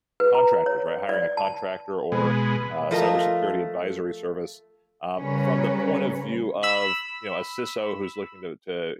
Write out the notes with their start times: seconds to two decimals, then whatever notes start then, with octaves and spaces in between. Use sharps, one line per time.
0.20 B4
0.35 A#5
0.66 C#5
1.09 D5
1.37 A5
2.12 B2 G#3 B4
2.91 F3 A3 F4 A#4 D#5 A5
5.19 C#3 G3 C#4 A#4 B4 C#5
6.63 B5 E6